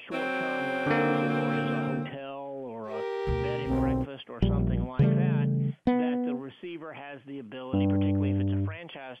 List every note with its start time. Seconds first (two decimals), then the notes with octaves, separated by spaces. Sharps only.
0.12 F#3 C4
0.86 D3 A#3
2.88 G4 A#4
3.27 D2 B2
3.67 B1 C4
4.42 A#1 G3
4.99 C#3 E3 G3 A3
5.87 B3
7.73 G2